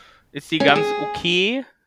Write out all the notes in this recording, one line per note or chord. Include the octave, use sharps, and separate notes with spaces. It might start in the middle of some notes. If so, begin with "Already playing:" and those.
C#4
G4
G#4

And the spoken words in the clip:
ist die ganz okay,